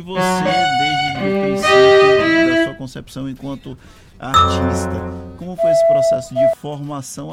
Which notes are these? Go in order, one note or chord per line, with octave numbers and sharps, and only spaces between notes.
F#3
F#5
G3
G4 D#5
E4
F2 F#3 D6 E6
E5
E5